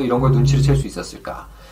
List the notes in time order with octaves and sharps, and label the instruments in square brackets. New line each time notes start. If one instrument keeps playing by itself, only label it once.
[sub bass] A1 [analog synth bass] C#3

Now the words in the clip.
이런 걸 눈치를 챌 수 있었을까?